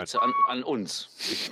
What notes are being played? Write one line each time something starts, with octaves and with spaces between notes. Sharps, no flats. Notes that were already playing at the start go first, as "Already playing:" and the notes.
C#6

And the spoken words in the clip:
schätze an, an uns.